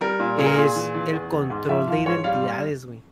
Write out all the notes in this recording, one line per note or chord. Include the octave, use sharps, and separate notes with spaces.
G3 A#4
A#2
A#2 G#4
A#4
A#2 G#4
E3
E3
E2
E2
G#2
F3 E5
F3 F5
G#2 C#5
G3 F5
G3